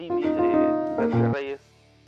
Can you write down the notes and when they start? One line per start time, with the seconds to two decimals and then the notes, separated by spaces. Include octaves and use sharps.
0.10 F4
0.24 D#4
0.39 F4
0.54 D#4
0.98 A#3
1.13 A#2